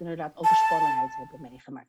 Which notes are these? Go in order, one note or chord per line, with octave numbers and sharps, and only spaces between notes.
A5